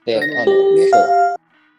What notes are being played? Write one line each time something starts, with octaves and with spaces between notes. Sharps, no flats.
A#6
G4
F5